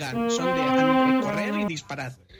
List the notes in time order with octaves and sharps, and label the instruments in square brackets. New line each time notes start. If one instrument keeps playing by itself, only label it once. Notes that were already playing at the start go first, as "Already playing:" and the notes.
[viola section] A#3
C4
G#3